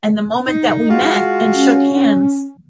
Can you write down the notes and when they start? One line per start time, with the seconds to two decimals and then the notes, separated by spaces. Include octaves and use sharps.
0.47 D#4
0.89 G#3 F4 F#4
1.53 C#4